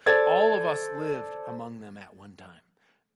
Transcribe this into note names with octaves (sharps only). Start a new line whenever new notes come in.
A4 C5 D5 G#6 A6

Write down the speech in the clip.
All of us lived among them at one time.